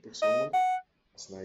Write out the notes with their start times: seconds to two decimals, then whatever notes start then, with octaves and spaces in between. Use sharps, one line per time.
0.22 D#5
0.54 F#5